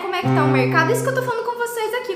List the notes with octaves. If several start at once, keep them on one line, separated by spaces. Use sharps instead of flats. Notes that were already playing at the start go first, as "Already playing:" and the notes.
C3